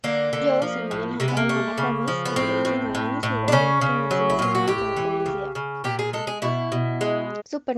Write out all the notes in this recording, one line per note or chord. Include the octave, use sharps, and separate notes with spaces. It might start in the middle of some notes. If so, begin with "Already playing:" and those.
D3 A#3
D3
F3
A2
C3 A#3
B3
A#3
A3
C#3
F3
B3
A2 C4
A2
A2
A2
D4
C#3 C#4
C#3
F#3
E4
A#2 F4
F#4
A2 G4
E3
C#3
C#3
A#2 G4
G#4
G#3 A4
G#4
B2 E4
B2
G#3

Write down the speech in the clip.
Yo soy María Alejandra Balbuena Gómez, tengo 19 años y voy en primer semestre de Mercado y Publicidad. Super